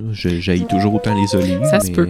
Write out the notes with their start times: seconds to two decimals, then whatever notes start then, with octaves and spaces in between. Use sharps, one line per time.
0.56 A#3
0.69 F5
0.93 B4
1.09 A#5
1.30 C5
1.48 C#5
1.61 D#5